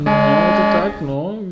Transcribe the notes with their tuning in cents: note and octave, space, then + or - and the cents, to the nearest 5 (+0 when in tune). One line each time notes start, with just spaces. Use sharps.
G#3 +0 D4 -45